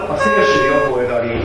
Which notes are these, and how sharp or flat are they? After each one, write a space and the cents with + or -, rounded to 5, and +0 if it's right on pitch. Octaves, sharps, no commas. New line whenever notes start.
C#5 -25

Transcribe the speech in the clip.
a szélső jobboldali